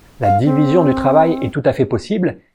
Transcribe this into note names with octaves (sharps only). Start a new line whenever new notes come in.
F5
C4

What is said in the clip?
La division du travail est tout à fait possible